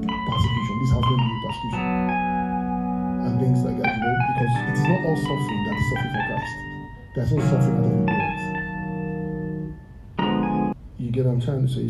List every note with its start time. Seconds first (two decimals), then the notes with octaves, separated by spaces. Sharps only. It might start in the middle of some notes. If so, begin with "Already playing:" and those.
Already playing: F#3 A3 C#4
0.09 B5
0.32 C6
0.44 B5
0.57 C6
1.03 C6
1.19 A#5
1.26 B5
1.49 A#5
1.73 F#3 B3 A5
2.09 G#5
3.84 G5
4.02 F#5
4.20 G#5
4.38 G#5
4.54 D3 G3 B3 A5
4.85 A5
4.90 A#5
5.26 B5
5.49 A#5
5.72 B5
5.96 G5
6.14 G#5
6.20 A5
6.37 A5
6.42 A#5
7.38 D#3 F#3 A#3 C#4
8.08 A5
8.20 G#5
8.31 A5
8.55 A5
10.19 D3 F3 G#3 B3 A#5
10.43 G#5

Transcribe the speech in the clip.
persecution. This has nothing to do with persecution and things like that, you know, because it is not all suffering that is suffering for Christ. There's also suffering out of ignorance. You get what I'm trying to say?